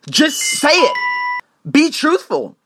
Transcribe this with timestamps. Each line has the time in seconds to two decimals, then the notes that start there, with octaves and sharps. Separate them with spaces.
0.14 F#7
0.41 C7
0.78 B5
0.95 B6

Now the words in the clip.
Just say it. Be truthful.